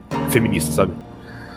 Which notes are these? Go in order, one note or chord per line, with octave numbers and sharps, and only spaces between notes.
D#2 C#3 A#3 A#5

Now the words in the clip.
feminista, sabe?